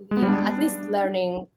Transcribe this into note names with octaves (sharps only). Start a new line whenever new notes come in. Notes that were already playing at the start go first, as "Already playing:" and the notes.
G#3
B3
G3
D4